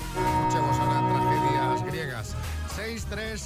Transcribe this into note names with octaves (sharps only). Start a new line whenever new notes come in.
F#2 B2 F#3 D#4